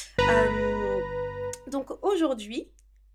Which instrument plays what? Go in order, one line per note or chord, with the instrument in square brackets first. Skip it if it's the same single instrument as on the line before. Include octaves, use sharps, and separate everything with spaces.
[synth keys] G1 B4 A#5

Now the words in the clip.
Euh, donc, aujourd'hui,